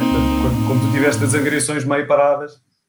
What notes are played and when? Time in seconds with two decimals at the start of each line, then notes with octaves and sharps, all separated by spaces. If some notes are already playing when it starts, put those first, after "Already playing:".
Already playing: A#3 C4 D#4
0.11 C#2
0.31 A#3
0.52 A2 C4 D#4
0.72 A2
0.93 C#4
1.13 A2
1.34 C4